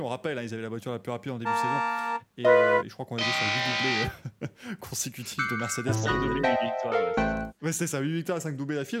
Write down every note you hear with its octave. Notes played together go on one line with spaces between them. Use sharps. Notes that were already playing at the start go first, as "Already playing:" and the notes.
A#3 A#4 A5
F4 B4 D#5
G4 D#5
D6 E6 F#6 G6 C7 C#7
A2
G1 F#4 B5 D#6 F#6 A#6
C5 D#5 E5 F#5 G5 A5
A4 A#4 F5
A1 A3 C5 G5 F#6